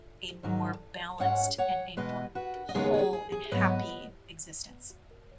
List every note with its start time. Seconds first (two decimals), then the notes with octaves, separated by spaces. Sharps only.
0.43 G#2 D#3 F#3 D#4
1.20 G#2 G#3 C#4 C#5 F#5
1.58 C#5 F#5
1.97 B2 G#3 B3 B4 D#5
2.35 F#4 B4
2.69 D#5
2.74 D#2 C#3 G#3 B3 D#4 G#4 C#5
2.94 G#4
3.13 G#4
3.32 G#4
3.51 G#2 F#3 B3 B4 D#5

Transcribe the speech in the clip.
a more balanced and a more whole and happy existence.